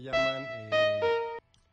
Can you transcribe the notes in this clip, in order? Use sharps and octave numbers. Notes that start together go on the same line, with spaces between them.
E5
D#5
A#4